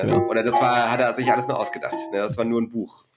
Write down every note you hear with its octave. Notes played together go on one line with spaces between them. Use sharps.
F4 F#4 A#4 D#5 G5
D5 E5 F5 G5 G#5 C#6
F#5
D#4 F#4 G#5
F5
E4 D#5 A5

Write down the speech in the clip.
genau. Oder das war, hat er sich alles nur ausgedacht, ne? Das war nur ein Buch.